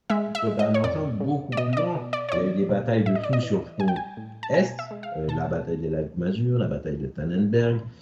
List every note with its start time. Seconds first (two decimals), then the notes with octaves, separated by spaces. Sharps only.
0.10 G#3 E5
0.35 E5
0.47 G#3
0.59 D#5
0.74 C#5
0.84 F2 D5
1.20 C#3
1.52 D5
1.57 B2 D#5
1.73 D#5
1.77 D5
1.95 B2
2.13 D5
2.29 C#5
2.32 E2 D5
2.69 B2
3.06 A2 E5
3.15 D#5
3.24 D5
3.33 D#5
3.43 E3
3.80 G3 G#5
3.88 G5
3.96 G#5
4.17 A2
4.43 A5
4.54 B2 G#5
4.79 E5
4.91 G#3
5.03 F5
5.28 B2 A5